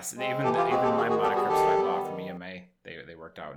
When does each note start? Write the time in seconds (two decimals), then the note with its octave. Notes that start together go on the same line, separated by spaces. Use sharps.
0.17 G#3 C4
0.44 E3 G4 A4
0.57 F4 G4
0.70 G#3 C4 F#4 G#4
0.83 G4 A4
0.96 D#3 F#4 G#4
1.10 F#4 G#4
1.22 G3 B3 G4 A4
1.36 F#4 G#4
1.49 D#3 G4 A4
1.75 G3 B3
2.01 D#3